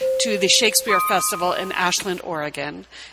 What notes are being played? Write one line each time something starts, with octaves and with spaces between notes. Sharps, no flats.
C5
C6 D#6 D7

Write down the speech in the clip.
to the Shakespeare Festival in Ashland, Oregon.